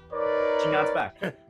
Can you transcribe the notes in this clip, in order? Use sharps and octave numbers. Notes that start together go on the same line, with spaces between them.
D#4 A#4 B4 C#5 D5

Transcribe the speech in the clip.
She nods back.